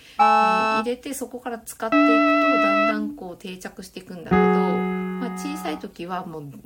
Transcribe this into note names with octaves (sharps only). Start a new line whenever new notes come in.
A3 G#5 B5 E6
D4 E5
F#3 G#4